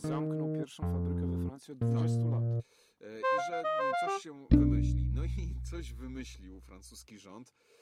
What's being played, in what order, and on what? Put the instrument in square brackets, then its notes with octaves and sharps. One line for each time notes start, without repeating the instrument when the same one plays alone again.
[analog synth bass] D#3
F2
A#2
[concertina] C5
F5
F5
D#5
C5
F5
G4
[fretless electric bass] B1 D4